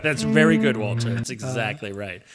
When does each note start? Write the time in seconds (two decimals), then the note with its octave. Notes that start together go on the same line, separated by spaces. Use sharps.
0.17 A3
0.74 A#2